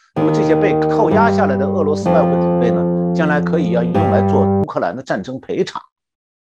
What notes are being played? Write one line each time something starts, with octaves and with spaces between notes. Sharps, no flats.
D#2 D#3
G2 G3
F2 F3
G2 G3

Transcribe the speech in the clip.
那么这些被扣押下来的俄罗斯外汇储备呢，将来可以要用来做乌克兰的战争赔偿。